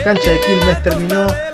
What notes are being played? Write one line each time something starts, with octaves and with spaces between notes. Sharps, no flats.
B4